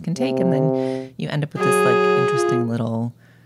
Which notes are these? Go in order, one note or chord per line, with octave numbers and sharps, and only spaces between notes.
C3
F#3 G#4
F4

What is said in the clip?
can take. And then you end up with this like interesting little